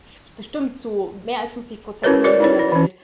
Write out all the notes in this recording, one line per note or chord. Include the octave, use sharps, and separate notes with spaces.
C#4 E4 F#4 A#4 B4 C#5
F#4 A#4 C#5 D5
D#4 E4 C#5
E4
E3 C#4